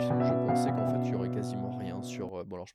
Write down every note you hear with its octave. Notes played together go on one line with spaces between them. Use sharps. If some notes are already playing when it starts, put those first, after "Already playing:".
Already playing: B2 D5
B2
E5
B2
B2 F5
B2
E5
B2